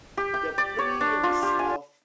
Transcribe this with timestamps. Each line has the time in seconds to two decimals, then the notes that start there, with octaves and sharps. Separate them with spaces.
0.17 G4
0.34 G5
0.58 D5
0.79 C#5
1.01 D4
1.23 F4
1.43 G4
1.59 G#5